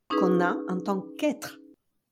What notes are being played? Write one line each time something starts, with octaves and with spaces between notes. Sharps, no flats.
C#4 D#4 E4 G#4 B4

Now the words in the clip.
qu'on a en tant qu'être.